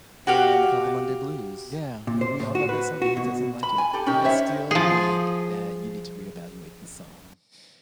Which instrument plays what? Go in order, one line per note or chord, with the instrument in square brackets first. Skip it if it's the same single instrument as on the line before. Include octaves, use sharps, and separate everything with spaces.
[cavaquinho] F#4 G4 F5
[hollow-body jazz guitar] A#2
C5
A2
F#4
B4
F#4
B2
[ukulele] B5
G#5
G4 A4
C#4 D#4 G4 A#4
C5 C#5 E5
[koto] F3 G#4